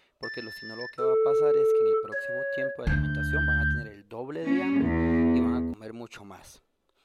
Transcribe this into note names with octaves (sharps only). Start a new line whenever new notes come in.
A6
A4
C#5
D2 G6
C#4
E2